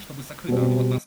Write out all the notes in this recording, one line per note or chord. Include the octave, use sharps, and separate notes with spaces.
B2 G3 C4